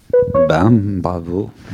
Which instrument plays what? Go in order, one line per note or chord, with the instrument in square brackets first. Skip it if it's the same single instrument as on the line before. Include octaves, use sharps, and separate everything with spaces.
[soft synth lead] B4
C#5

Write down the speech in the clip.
Ben, bravo.